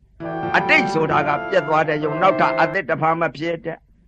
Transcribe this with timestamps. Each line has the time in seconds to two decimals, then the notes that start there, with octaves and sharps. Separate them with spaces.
0.20 E3 F#4 A4 D5 G5
0.43 F3
0.57 G3
0.65 F#3
0.77 G3
0.88 G3
0.99 F#3
1.10 F3 E4 A4 D5 F5
2.00 E3 D4 G4 C5 E5
2.22 D#3
2.45 E3